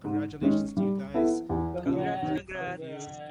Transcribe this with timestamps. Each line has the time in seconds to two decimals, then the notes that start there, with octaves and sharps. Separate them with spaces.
0.04 G#2
0.41 D#3 G#3 C#4
0.77 G3
1.14 B3 E4 A4
1.49 E2
1.86 C#3 F3
2.22 D#3